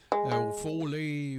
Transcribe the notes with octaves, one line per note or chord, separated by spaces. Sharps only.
G#3
G#3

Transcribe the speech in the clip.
euh, ou Foley.